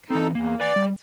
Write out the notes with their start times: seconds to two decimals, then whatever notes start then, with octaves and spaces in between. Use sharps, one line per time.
0.10 E3 C4 D#4 A4
0.35 E2 A#3
0.60 B4 D5 F#5 G#5
0.76 G3